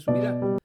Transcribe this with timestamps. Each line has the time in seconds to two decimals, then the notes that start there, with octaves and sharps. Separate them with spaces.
0.08 B2 D5
0.42 G3